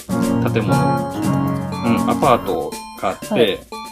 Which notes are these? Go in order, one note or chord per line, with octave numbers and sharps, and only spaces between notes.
F#2 A#2 F3 A#3 C#4
C#3 F3 A#3 C#4
G#2
F#2 C#3 G#3 C#4
B2 A#3 C#4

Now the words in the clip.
建物、うん、アパートがあって、はい、